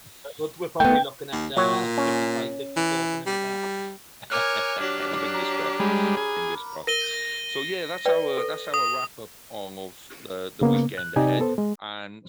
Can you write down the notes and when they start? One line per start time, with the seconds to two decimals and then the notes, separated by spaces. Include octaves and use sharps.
0.80 A3 B3 G5
1.32 D#2
1.56 A#2 F#3 C#5
1.98 C#4
2.76 E3
3.26 G3
4.30 A#4 C#5 G#5 D6 F6 F#6
4.80 F#3 D4 G4 D6
5.35 A#5
5.80 G3 G#3 B5
6.17 G#4
6.87 A#4 A#6 D#7 G7
8.05 B4 D5 G5
8.37 A4
8.74 D#6
10.61 C#3 A#3 B3
10.98 F#6
11.16 C3 D#4 G4 D5 G#5
11.40 B3 A4 C5
11.58 G#3